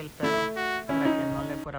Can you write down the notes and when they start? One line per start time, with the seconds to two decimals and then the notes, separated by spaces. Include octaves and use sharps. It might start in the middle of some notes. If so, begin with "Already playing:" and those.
0.23 A3 E4
0.56 F#4
0.88 C#4 E4
1.05 D#4